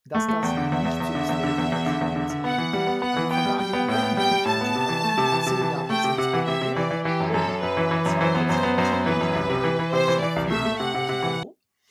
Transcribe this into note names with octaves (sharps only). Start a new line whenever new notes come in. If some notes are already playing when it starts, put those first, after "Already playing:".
A3
A3
E2 G5
D3
E2 E5
E2
E2
D3
E2
D3
E2
E2
D3
E2
D3
D3
B3 F#5
E3
G3
B3
B3 F#5
E3
B3 G5
G3
G3 G5
B3
A2 G5
B3
G3 G5
G3
A2 A5
B3
C3
E3
A3
C3
E3
C3
E3
C3
A3 G5
C3
C3 F#5
E3
C3 E5
C3
E3 D5
E3
E3 G4
F#2
F#2 A4
F#2
F#2 B4
E3
E3
F#2
E3 C5
B3
F#2 C5
B3
F#2 C5
B3
E3 B4
F#2
C2
C3
E3
E3
C3 C5
E3
E3 D5
C2
A3 E5
A3
C3 F#5
C3
C3
E3